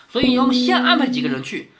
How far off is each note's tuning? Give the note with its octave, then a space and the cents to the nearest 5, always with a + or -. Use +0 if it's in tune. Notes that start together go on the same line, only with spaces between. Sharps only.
B3 +10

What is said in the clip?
所以要么先安排几个人去。